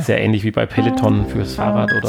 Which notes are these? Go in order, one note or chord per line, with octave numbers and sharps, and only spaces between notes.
C4
C2
G#3
G#6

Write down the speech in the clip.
Sehr ähnlich wie bei Peloton fürs Fahrrad oder.